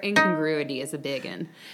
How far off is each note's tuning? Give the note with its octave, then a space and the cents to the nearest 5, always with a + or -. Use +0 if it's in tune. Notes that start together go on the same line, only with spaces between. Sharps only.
D#4 +10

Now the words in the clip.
Incongruity is a big one.